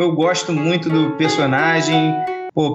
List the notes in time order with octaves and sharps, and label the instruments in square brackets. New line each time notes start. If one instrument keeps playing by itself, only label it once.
[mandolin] C#4 [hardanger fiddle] A4
[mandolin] C#4 [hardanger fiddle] G#4
[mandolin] C#4 [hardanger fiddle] A4
[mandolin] F#4 [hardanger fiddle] G#4
[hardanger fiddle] E4 [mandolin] F#4
[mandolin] F#4
F#4